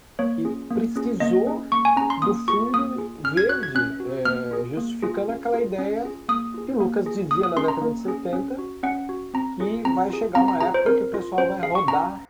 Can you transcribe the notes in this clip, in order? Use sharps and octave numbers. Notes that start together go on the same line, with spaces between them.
A#3 C#5
C#4 F4 G#4
A#3
C#4 F4 G#4
A#3 D#5
C#4 G#4
A#3 C#6
G#5
C#4 G#4 A#5
C6
A#3 D#6
F4 G#4 C#6
A#3 D#6
F4 G#4
C#4 F6
G#6
F#4 F#6
G#6
C#4 F#6
F#4
A#3 F6
F4 G#4
A#3
F4 G#4
C#4
F4 G#4
C#4
F4 G#4
A#3 D#6
F4 G#4
A#3
F4 G#4
A#3 D#6
D#6
C#4 G#4 C6
A#5
A#3
C#4 G#4
C#4
F#4
C#4 F#5
F#4
C4 A#5
F4 G#4
C4 A#5
F4 G#4
C4 A#5
A#5
F4 G#4 A#5
C5
C4 A#4
F4 G#4
C#4 C5
G#4 F5
C#6
C#4 A#5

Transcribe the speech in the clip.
que precisou do fundo verde, é, justificando aquela ideia que o Lucas dizia na década de 70, que vai chegar uma época que o pessoal vai rodar